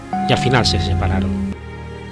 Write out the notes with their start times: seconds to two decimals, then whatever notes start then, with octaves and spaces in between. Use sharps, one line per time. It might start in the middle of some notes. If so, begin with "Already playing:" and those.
0.13 G3 F#5
0.38 D3
0.63 F2
0.88 F2
1.13 G3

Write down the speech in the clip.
y al final se separaron.